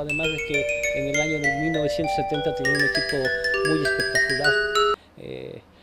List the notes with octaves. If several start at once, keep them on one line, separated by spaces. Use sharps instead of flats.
E7
A#4 D#7
C#7
D5 D7
D#7
D5 C#7
A#4 C7
F5 B6
D5
G5
B4
G4 A#6
G#6
A6
E5 G#6
G#6
B4 A6
A6
G4
G#6
E5 G6
G#6
E5 A#6
G#6
G#4 F#6
G#4 E6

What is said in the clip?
además de que en el año del 1970 tenía un equipo muy espectacular. Eh,